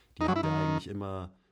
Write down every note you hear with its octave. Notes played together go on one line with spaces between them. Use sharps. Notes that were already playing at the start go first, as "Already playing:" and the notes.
D#4
F#3
E4
D#3